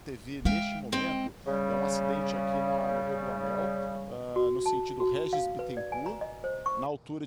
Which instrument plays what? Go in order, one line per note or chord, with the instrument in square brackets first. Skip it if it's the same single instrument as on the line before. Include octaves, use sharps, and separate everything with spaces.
[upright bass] G#3 [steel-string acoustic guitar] E5 F5 G5
[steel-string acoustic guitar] C4 D#5 G5
[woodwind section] C#3 G3
[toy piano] F#4
A5
F#4
F5
B4
D5
G#5
A#5
D#5
C5
C#6